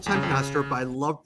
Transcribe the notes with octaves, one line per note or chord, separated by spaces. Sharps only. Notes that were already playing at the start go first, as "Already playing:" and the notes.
E2
C#3
F2
C#3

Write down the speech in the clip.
time pastor, but I love